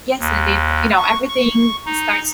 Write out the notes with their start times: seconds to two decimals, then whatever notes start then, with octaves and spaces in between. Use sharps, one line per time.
0.20 D#2
0.97 C#6
1.29 C#6
1.86 D#4